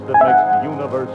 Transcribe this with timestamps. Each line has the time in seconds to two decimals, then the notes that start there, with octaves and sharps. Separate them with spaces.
0.14 G#5
0.21 E5
0.28 F#5